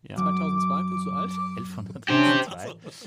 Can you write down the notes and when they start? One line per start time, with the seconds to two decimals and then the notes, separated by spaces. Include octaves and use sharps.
0.17 F#2 F#3 D6
2.09 C#4 D4 G4 C5